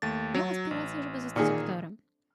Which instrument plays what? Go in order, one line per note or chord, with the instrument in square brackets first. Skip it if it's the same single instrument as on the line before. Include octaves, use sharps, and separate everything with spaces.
[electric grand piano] D#2 A3 A6
F#3
A1
[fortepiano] A#2 D#3 G#4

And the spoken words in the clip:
Miał aspiracje, żeby zostać aktorem,